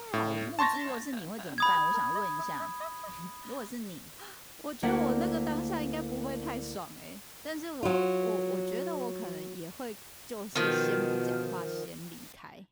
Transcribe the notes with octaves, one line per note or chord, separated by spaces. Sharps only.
A2
A5 C6 C#6 A6 A#6
B5 D#6 G#6
D2 A#3 E4 D5 F#5
F#3 F4
B2 D#3 F3